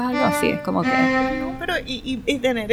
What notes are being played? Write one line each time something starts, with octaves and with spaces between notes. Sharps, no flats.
D4
C4